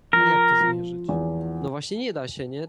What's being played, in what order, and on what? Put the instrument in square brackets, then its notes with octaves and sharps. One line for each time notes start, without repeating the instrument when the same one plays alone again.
[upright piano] F3 [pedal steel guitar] A#4
[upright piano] F3
E2